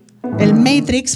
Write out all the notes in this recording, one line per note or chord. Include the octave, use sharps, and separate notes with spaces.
B3
A2
D#3
D3